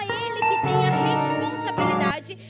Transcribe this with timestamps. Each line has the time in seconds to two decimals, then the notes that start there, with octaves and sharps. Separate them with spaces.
0.10 A#4
0.42 A5
0.63 C#3 F#3 A4 F#5
0.92 D4 D#4 A4 A#4
1.30 A#5
1.78 F#3 G#3 D4 F5 D6